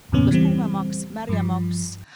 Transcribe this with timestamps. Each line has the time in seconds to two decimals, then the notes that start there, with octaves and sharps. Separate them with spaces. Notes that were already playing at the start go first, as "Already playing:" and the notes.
0.12 E2 G2 A#2 C#3 B3 C#4
0.31 E3 G3 C4
1.29 G2 F3